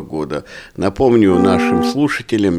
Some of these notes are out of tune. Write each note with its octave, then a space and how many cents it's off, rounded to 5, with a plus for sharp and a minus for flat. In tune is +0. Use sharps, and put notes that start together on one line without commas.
B3 -45 G4 +0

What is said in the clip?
года. Напомню нашим слушателям